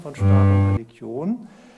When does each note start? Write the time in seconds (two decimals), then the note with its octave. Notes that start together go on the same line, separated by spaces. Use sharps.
0.20 G2